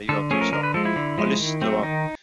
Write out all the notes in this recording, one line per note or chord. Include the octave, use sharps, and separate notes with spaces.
D3 A4
F3 A3 C#4 G#4
A#4
D3 A#4
B4
F3 G#3 A4
E4
D3
F3 G#3
D#3
F#3 A3 C4
D#3 D#4